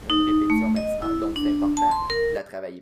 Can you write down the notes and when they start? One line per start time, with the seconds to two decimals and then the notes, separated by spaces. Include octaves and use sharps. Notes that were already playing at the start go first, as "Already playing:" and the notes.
0.10 D#4
0.50 A3
0.76 D#5
1.02 E4
1.36 D4
1.77 A5
1.91 C6
2.10 A#4